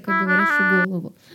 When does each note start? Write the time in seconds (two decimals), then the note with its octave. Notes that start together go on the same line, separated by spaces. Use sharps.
0.09 E4
0.28 D4
0.39 E4
0.50 D4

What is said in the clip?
как говорящую голову.